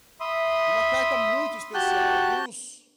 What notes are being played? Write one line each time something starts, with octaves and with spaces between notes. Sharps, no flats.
E5 B5 C6 D#6
F#4 G4 A5 F#6 G6